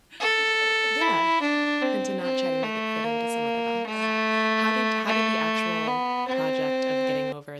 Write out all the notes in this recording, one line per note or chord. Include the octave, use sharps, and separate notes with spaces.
A4
E4
D4
C4
C4
A3
A#3
A3
A3
B3
C4